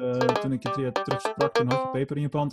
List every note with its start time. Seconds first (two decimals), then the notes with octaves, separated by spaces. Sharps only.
0.21 A#3
0.29 A3
0.36 G#3
0.66 G3
0.96 G3
1.11 G3
1.25 A3
1.41 A#3
1.55 A#3
1.71 C4